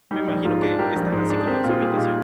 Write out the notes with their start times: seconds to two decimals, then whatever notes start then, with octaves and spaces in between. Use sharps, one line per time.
0.11 G3 D#4 G4
0.28 A#1
0.45 G#2 F4 G#4
0.62 D4
0.78 G3 G4 A#4
0.96 A#1
1.12 G#2
1.30 D4
1.39 G#4
1.46 C4 G4 A#4
1.64 A#2
1.69 F4 G#4
1.81 G3 G#4
1.92 D#4 G4
1.97 A#2